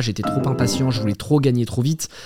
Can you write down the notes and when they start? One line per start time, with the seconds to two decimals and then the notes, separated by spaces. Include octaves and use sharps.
0.23 G#2 D3 D#5 F5 E6
0.39 C3 E3 F#3 G#4
0.58 F#1 G2 G3 D4 C7
0.73 F2
0.94 C2 C5